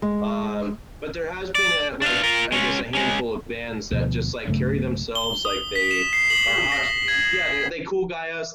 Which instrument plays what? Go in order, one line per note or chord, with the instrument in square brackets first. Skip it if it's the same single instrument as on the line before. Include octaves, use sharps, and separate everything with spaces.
[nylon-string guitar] G#3
[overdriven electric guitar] D5
D4 F5
F4 A#4
G#3 C#4
G#3 C#4
[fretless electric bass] D2 B2 F3
B1 G2 C#3 A3
[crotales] G7
D#6
B6
E7
C7
F#7
A#6
G#6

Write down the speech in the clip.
Mhm. Um, but there has been a like I guess a handful of bands that just like carry themselves like they are hot. Yeah, they they cool guy us.